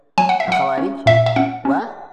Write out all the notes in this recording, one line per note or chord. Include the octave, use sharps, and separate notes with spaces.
F#3 G#5
F#5
E5
F#3 F#5
C#4
A#2 E5
E5
C#4 F#5
C#4